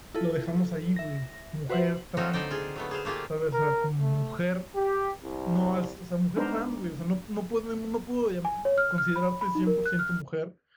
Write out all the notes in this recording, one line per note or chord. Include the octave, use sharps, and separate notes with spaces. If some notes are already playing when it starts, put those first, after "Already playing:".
E4 F4 A4
E5 A#6
F#4 B4 C5 E5 F#5 F#7
F3 F#3 A3 C4 D#4 F#4
D3 D#4 C5 D5 G5
F4 G#4
F#3 A3 B3
G#4 C5 F5
A3 A#3 F4 G4 G#4
A#4
A3
G4
C2
G#3 B3 D4 D#4 A#4 C5
G#5
C#5
F6
F6
B5
B5
D#4
A#4
F#6
F6